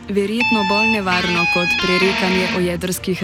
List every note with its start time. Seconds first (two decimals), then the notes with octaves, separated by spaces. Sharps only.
0.41 A5
1.13 A3
1.38 G#5
1.79 F4
2.02 A3 A#3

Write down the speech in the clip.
verjetno bolj nevarno kot prerekanje o jedrskih